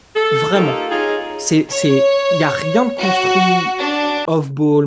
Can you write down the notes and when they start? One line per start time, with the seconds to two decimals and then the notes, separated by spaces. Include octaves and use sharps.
0.15 A4
0.54 A#3 D#4 F4 G4 A4
0.91 C#4 D#4 F4 G#4
1.70 C#5
3.00 F#4
3.79 D4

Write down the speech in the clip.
Vraiment. C'est, c'est, il y a rien de construit off-ball,